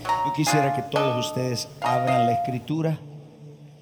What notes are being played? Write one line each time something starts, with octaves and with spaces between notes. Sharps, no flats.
F#3 A#5
D4 F4 G#4
D4 A4 D#5
D#5 F5
D#5 F5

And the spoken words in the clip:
Yo quisiera que todos ustedes abran la escritura